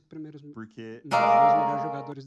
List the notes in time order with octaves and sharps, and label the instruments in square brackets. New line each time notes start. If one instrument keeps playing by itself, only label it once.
[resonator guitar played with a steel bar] G#3 A3 A#4 D5 F5